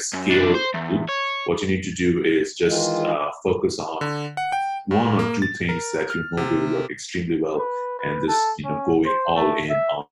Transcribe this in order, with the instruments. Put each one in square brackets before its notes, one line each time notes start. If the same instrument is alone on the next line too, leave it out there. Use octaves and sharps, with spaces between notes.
[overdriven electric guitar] F#2
C2 D4
C5
E2
C#5
[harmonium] D#3 E3 G#3 F4
[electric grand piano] D3
F#5
G5
G2
A#3
A6
A#4
F6
C3
[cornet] B4
B4
A4
C#4
C5
A3
E5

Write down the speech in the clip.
scale what you need to do is just uh, focus on one or two things that you know will work extremely well and just you know going all in on,